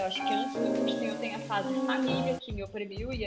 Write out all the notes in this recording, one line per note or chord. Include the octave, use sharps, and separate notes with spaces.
C#4 G5 D7
C3 A#3 D#4 G#4 C#5
D3
C#3
C4 C#4
E2 F5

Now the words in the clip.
Eu acho que antes do cursinho eu tenho a fase família que me oprimiu e